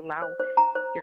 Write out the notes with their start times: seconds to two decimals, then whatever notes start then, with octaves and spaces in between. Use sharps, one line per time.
0.22 C5
0.39 C5
0.57 A#5
0.75 C5